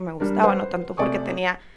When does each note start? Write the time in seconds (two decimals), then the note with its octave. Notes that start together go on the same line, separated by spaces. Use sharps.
0.20 G3 D4 A#4
0.44 B4 C5 F#5
0.97 C3 A3 D5 G#5 C#6 D#6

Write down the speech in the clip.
me gustaba, no tanto porque tenía